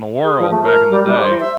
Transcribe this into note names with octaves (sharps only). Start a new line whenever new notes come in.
G#4
F3
A3
A#4
G3
G3
C5
E5